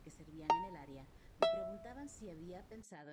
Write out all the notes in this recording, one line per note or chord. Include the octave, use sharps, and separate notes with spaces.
A#5
E5